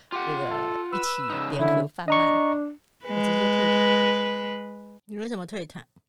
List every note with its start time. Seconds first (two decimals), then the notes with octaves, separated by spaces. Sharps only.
0.12 F4 G4 F#5
0.51 A4
0.92 B4 E6
1.30 C#3 D#4
1.59 D3 E4
2.08 D4 D#5 A#5 C#6
3.06 G#3 B4